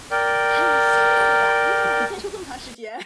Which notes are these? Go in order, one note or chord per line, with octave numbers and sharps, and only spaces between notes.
A#4 D5 G5